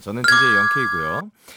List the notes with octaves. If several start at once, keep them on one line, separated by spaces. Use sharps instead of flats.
D6 F6 G#6